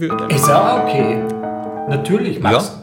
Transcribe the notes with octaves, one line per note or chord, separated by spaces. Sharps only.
A2 D#6
A2
D6
D#4
A3 F#5
A2
A2
D#4 F#5
A3
G5
A2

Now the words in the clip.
würde. Ist auch okay. Natürlich, Max.